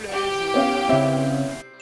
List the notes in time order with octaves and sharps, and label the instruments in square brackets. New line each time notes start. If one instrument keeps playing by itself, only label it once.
[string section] G4
[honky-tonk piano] B3 C#4 F5
[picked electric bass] C#3 C4 [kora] E4